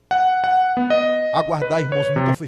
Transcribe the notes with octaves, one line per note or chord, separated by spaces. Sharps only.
F#5
F#5
B3
D#5
B4
C#5
C3